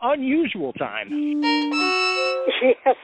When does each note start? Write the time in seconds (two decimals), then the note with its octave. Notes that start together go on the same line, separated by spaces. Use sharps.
1.09 D4
1.43 A#4
1.73 F#4 E6
2.16 C5